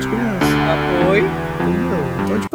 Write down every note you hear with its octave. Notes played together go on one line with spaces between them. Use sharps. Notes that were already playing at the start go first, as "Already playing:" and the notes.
Already playing: C2 C3
D2 D3
E2 E3
F2 F3
G2 G3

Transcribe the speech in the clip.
de criança. Apoio. Entendeu? Então, tipo